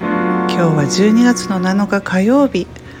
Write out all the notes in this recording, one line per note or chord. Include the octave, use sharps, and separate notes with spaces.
F#3 A3 B3 D4 F4 F#4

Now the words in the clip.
今日は12月の7日火曜日。